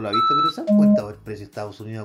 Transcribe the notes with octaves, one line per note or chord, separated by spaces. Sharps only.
E6
G#3